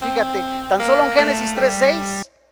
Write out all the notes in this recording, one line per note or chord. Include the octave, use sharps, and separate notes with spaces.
C4
A#3
A3
G3